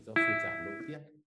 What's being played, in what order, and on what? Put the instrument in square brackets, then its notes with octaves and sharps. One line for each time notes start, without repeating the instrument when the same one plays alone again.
[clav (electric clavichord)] E4